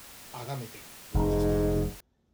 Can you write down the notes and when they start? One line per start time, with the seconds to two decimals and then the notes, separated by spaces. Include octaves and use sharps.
1.14 F1 G#2